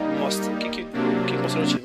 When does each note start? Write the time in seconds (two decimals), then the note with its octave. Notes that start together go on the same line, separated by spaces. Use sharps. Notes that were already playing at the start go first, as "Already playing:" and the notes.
Already playing: G3 A#3 D#4
0.92 C3 F#3 A#3 D4